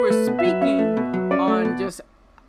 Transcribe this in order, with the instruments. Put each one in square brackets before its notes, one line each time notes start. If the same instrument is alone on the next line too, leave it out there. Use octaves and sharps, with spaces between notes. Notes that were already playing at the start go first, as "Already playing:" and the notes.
Already playing: [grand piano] B4
[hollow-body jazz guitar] A3
B2
[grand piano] E5
[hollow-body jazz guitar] F#3
[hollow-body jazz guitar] C#4 [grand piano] E5
[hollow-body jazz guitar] A3
B2
F#3
[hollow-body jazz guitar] C#4 [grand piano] D5
[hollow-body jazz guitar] A3
B2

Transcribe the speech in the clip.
were speaking on just